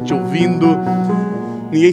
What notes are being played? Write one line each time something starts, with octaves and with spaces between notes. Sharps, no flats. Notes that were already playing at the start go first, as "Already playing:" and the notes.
Already playing: B2
F#3
B2 F#3
F#3
B2 F#3
G#3
A#2